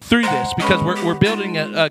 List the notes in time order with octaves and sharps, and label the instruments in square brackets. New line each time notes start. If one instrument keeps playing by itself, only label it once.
[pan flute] G#3 [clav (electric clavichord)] C5 [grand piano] F#5 A#5
[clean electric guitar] G#3 B3 [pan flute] C#4 [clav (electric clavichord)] B4 C#5 D#5
[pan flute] G4
[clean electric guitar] G#3 D#4 [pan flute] F4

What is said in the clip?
through this because we're, we're building a, a